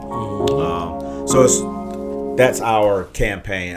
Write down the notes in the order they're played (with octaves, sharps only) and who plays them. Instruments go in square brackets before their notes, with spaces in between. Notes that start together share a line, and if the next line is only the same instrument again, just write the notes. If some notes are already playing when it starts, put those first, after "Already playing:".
Already playing: [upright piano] C#2 C#3 G#3 G#5 C6
A#5 C#6
C#2 C#3 G#3
C#2 C#3 F#3 C6 D#6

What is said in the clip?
Mhm. Um, so it's that's our campaign.